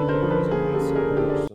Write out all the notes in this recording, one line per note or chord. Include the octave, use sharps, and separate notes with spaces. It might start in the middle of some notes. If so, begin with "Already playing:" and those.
Already playing: D3 C#4 A4 B4
A#4 C5
F3
A4 B4
A#3 G#4
G4 A4
C#4
G#4 A#4
D3
G4 A4
D5